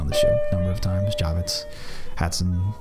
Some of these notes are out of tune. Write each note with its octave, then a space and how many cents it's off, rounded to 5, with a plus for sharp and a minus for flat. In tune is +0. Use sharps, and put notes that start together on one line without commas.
D5 +25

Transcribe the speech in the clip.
on the show a number of times. Javits, Hatson,